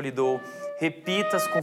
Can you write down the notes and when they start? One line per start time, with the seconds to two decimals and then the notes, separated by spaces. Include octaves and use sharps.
0.22 D5
1.09 D#5